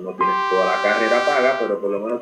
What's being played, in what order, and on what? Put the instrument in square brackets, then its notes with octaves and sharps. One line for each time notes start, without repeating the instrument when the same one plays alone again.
[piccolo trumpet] G4 [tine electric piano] C6